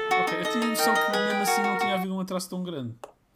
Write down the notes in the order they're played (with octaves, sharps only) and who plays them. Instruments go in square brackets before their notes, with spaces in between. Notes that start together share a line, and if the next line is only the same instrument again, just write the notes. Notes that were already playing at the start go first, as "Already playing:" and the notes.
Already playing: [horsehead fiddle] A4
[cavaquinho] F#4
D#4
[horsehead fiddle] A4 [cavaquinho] D#5
[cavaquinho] D#4
[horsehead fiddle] A#4 [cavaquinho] G5
[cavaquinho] D#5
[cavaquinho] G#4 [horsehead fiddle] B4
[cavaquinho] G5
[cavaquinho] F#4 [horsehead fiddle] A#4
[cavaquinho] F#4
F#4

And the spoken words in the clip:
Ok, eu tinha noção que mesmo assim não tinha havido um atraso tão grande.